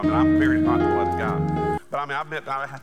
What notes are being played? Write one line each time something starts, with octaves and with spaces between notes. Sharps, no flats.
F2 D#3 A#3 D#4
F2 F3 C4 F4
G#4
D#2 D#3 A#3
G#4